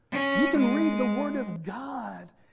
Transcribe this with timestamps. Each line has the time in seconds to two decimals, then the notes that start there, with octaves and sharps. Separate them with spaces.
0.13 C#4
0.58 G#3